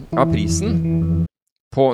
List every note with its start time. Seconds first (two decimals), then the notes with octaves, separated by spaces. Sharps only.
0.12 E3 E4
0.31 F2
0.49 F2
0.66 E3
0.84 E3
1.01 F2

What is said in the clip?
av prisen på,